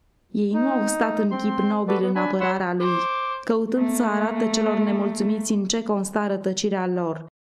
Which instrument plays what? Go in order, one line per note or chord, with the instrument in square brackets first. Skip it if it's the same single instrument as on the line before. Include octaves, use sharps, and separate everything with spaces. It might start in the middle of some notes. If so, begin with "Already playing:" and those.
[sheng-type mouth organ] D#4
C4 C6
F#4 A4 B4 D5
B3
D4 G#5 B5
C#5 F#5 B5 C6 E6
[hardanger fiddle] C5 [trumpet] D6
[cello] A3 A#3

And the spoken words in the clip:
Ei nu au stat în chip nobil în apărarea lui, căutând să arate celor nemulțumiți în ce consta rătăcirea lor,